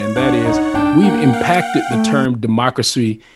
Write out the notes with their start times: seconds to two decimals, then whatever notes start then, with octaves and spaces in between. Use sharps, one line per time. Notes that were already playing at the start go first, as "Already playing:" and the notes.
Already playing: C#5
0.16 D4 F#5
0.45 D#4
0.74 D4 G5
1.03 A#3 F#5
1.33 F5
1.62 F#5
1.91 A3 G5